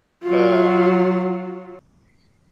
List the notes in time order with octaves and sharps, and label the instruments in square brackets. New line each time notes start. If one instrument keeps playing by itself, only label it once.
[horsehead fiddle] F#3 F4